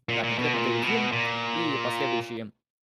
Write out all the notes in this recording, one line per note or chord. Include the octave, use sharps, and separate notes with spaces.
A#2
A#2
B2
A#2
B2
A#2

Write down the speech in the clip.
Да, конкретно Дэвид Юм и последующие